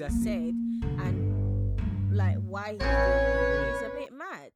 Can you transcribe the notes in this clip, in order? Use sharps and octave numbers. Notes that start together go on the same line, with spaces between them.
A#3
D3 B3
G1
G2 A3
A1 C4 C#4 B4 C#5